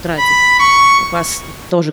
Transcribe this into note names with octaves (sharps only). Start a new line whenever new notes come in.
B5
C#6